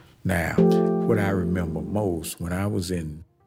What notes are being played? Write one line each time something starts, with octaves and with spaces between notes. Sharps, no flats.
F3 A3 G4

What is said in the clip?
Now, what I remember most when I was in